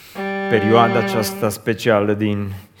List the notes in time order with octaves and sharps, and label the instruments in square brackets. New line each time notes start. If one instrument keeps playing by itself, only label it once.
[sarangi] G3